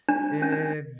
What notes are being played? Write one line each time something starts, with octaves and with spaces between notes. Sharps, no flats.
D4
C#4
D4